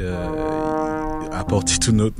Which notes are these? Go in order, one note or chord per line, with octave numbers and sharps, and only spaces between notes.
D#3
F1 E2 C4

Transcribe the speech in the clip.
euh, apporter tout notre,